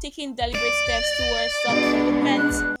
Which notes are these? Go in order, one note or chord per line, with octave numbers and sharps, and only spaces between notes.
D5
B2 G#3 D4
F#6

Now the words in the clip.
taking deliberate steps towards self development.